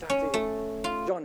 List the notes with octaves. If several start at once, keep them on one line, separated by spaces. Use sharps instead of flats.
C#4
A3
F4